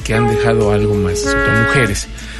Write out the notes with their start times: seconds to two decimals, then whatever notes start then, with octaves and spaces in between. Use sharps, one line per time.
0.15 G#4
1.25 C#4